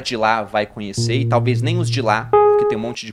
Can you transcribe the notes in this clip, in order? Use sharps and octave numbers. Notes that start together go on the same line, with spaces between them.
A#2
G#4